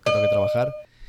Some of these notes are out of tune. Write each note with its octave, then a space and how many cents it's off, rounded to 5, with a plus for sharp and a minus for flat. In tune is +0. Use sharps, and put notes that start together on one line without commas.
D#5 -40